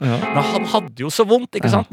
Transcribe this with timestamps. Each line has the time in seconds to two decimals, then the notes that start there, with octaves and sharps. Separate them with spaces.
0.22 A3 C4 F#4 G#4